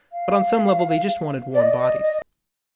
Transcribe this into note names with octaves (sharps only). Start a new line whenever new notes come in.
F5
D5
D#5